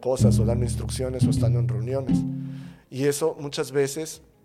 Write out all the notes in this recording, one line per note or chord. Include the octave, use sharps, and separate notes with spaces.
D2 A#2 G#3
C3 D#3 B3 C4
F#2 B2
C#3 F3 C4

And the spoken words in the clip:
cosas o dando instrucciones o estando en reuniones. Y eso muchas veces,